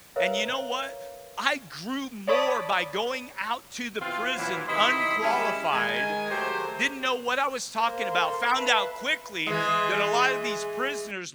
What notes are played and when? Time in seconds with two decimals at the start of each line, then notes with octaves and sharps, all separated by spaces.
0.16 A#4 B4 C#5 E5 F5 A#5
2.27 C#5 D5 A5 B5 D6 D#6
4.00 B2 E3 C4 F4
4.37 A#2 E3 F#3 A#3 E4
4.68 C3 D#3 E4 D#5 B5 C6
5.22 G3 G#3 C#4 E4
5.72 D#3 G#3 G#5
6.31 F#3 A3 G4 C5
7.77 A#3 C5
8.10 A4 C6
8.54 B4 E5 F5 A5
9.47 E3 G#3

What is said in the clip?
and you know what? I grew more by going out to the prison unqualified, didn't know what I was talking about, found out quickly that a lot of these prisoners